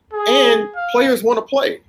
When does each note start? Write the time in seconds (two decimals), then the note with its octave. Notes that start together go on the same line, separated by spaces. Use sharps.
0.13 G#4
0.76 F5